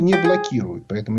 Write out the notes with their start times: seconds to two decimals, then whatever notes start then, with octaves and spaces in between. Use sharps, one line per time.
0.13 G4
0.24 G#4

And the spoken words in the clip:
не блокируют. Поэтому